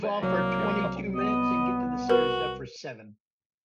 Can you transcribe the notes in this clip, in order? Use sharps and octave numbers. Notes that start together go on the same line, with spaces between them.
C2 F#3 A#3
B3 D#5
F#4 A#4 B4